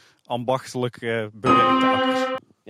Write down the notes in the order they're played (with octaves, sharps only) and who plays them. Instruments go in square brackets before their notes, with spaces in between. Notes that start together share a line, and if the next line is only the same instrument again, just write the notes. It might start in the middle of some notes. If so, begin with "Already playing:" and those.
[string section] C4 [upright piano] D#6